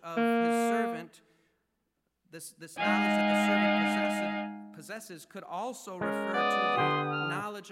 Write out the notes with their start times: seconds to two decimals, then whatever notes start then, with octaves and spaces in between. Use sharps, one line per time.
0.17 A#3
2.77 G#3 D#4 D#5 F5 F#5 G#5
6.01 G#3 C#4 A#4
6.33 B3 D5 D#6
6.77 D3 G4 C6
7.12 F6